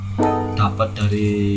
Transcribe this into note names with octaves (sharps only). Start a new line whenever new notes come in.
B3 D#4 G#4 A4 D#5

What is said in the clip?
dapat dari